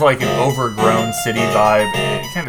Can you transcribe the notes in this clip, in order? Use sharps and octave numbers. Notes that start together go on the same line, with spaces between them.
F#2 C#3 F3 G#3 B5
B5
F#2 C#3 F3 G#3 F#5
F5
F5
F#2 C#3 G#3 C#5
D#5
G#5
A#5
F#2 C#3 G#3 A#5
B5